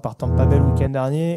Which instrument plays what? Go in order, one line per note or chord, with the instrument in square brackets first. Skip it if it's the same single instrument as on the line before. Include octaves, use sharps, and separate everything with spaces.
[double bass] E2 A#2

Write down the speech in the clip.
par Tampa Bay le week-end dernier.